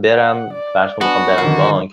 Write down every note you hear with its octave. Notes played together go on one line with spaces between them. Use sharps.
F#5
D5
B3 D4 F#4 G#5
D3 D#3 F4 A#4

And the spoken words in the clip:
برم فرض کن می‌خوام برم بانک